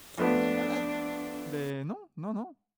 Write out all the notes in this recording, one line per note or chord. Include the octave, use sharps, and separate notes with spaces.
F2 A3 B3 D4